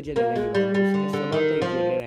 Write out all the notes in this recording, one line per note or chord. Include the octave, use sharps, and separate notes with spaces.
A#3
G#3
G3
G3
D3
D3
D#3
F3